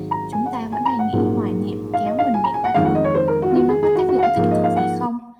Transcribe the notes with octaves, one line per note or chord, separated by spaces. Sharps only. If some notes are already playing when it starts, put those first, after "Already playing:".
Already playing: G#1 G#2 F#3
A#5
G#5
F#5
G#5
A#5
F#5
A#1 G#2 F#3 A#3
F5
D#5
F5
G#5
A#5
G#5
F#5
F2 D#3 G#3 F5
F#5
D#5
C#5
C5
A#4
F#4
F4
F#4
G#4
G#4
F#4
F#4
F#5
F5
G#2 F3 A#3
D#5
F5
F#5